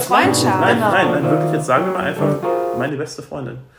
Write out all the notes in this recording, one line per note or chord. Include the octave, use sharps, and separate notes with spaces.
G#2 B2 D4 G5
F3 D4 F#4 A4
D#3 F4 C5 D5 E5
F#3 C#4 G5
D3 G3 A4
F4 F#4 G#4 A#4 C5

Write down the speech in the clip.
Freundschaft. Nein, Genau. nein, nein, wirklich, jetzt sagen wir mal einfach meine beste Freundin.